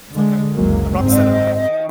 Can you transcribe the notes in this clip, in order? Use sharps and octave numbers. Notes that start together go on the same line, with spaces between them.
D3 G#3
F#1 C#2 F#3 G#3 A#3
G#2 C4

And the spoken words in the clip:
It's okay. I probably said it wrong.